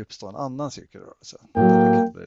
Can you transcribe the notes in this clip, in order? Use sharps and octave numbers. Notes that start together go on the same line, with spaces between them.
A2 F#3 A#3 G5